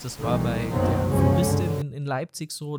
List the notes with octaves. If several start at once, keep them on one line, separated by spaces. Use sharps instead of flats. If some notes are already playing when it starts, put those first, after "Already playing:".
B1 D#3 E3 G3 A3
F#1 C2 B2 D#3 F#3 C4
C#2 F#2 B2 F3 C#4
G2 B2 D3